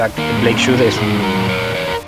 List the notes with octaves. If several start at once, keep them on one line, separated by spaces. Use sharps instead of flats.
D#3 A#3
G#2 G#3 B3
G#2 A#3 C#4
G#2 D#4 F#4
A#2 E4 G#4
F#3
F#4 A#4
A#2
A#4 C#5
A#2
E2 A#4 C#5
A#4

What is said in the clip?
Blake Shoot es un